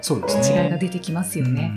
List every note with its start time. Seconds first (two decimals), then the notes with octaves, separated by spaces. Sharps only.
0.23 B4
0.27 G#3 C#5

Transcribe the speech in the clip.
そうですね。違いが出てきますよね。